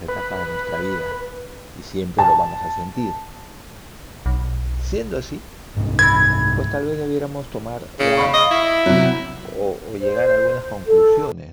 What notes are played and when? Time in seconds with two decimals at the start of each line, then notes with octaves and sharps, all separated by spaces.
0.09 B4
2.19 A5
4.26 B1
5.77 C2 G#2
5.99 E3 E4 G#6
7.99 C#3
8.17 F5 B5 C#6
8.34 D#5
8.51 E4
8.86 C3 F#3
10.00 C5
10.87 A4